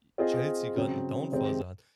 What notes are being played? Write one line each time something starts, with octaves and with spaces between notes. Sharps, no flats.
C4 F4 G#4 D#5
C#3 F#3 C4
C3 D#3 G#3 C4